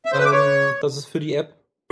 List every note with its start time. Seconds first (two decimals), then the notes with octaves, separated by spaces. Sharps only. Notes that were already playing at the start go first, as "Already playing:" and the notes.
0.05 E5
0.12 C5
0.19 B4
0.26 D6
0.32 C#5